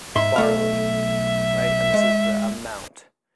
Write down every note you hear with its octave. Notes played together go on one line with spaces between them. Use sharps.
G#2 E5 C6
B1 A3 F5
G#3